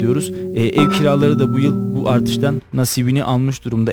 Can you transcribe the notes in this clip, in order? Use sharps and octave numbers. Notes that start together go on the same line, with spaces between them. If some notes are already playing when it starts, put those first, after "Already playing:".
Already playing: G2 F#3
F#3
G3 E6
A#2
G3
A#2